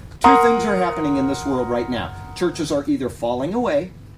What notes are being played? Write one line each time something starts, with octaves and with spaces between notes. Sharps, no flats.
A#4 F#5 A#5 C6 D#6